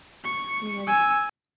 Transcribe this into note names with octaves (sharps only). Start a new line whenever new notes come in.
C#6
G#5 E6